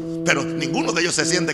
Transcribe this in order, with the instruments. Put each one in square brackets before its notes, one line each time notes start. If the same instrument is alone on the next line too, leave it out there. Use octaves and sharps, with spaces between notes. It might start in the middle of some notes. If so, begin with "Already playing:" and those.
Already playing: [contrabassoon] E3
E3